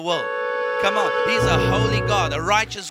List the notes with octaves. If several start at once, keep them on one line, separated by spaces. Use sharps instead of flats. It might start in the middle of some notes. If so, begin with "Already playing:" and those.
A4 B4 C#5
B1 F#2 A#2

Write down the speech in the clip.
world. Come on. He's a holy God, a righteous